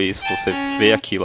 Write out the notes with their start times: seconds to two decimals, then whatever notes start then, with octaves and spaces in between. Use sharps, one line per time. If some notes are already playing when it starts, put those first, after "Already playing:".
0.21 G5 A5
0.49 C#4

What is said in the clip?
isso, você vê aquilo